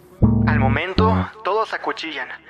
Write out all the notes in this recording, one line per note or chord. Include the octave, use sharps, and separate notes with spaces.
C#2 A2 G#3 A#3
F#2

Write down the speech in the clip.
Al momento, todos acuchillan,